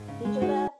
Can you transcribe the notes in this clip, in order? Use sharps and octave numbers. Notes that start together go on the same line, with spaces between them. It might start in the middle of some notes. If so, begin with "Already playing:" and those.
Already playing: G#2
C#3
G#3
D#4 F#4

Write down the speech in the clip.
你觉得